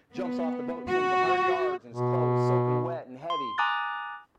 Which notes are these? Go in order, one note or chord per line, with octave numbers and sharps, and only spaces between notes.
B3
F#4
B2
C6
G#5 A#5 D6 D#6 F#6 A6